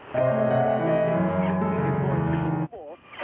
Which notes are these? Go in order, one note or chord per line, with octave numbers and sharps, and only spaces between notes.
C3 D#5
C5
C#5
A3
D#5
C3 F#5
A3
E3
D#5
E3
F#2
F#2
F#2
G#3 A4
C#3
C#3
E2
E2
D#3